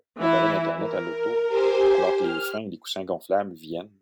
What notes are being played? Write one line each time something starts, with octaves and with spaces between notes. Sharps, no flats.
E3 E4
A#4
G4 C5 G#5
F6